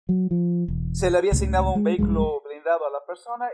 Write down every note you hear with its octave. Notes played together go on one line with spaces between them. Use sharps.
F#3
F3
E1
C#2 A2 C#3
G#3
A#1 E2 G2 G#3